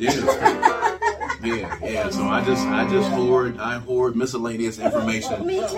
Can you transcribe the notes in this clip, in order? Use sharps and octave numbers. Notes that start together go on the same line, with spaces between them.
C4 G#4
C2 E4 F#4 G#5 E6
G3 B3 D4
F4 A#4 B4 E5 D6 F6
F#4 C#5
G3 G#3 C4